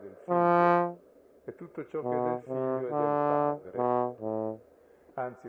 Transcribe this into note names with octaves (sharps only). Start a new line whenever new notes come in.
F3
B2
C3
D3
B2
A2